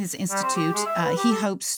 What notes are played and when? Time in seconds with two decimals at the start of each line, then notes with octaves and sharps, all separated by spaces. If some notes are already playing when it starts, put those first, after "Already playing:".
0.30 G3
0.42 C4
0.55 G4
0.74 G#3
0.86 E5
1.02 B4
1.17 G4
1.31 A4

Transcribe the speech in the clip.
this institute, uh, he hopes